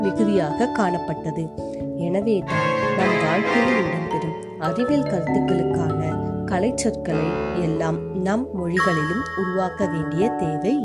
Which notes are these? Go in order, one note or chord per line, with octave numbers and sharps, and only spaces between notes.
B4
E4
A5
A2 D4 C5 C#5
E4 F4 G#4 C5 D#5
C#4 D#4 F4 G4 A#4 C5
A#5
E6
B4
D#5
C4
G4
G#2
E6
F#3
D2
C#6 E6 G#6 A#6